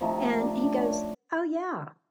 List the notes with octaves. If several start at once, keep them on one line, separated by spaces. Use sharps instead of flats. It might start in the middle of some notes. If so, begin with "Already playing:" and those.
C3 F3 A3 D#4
D4
C#4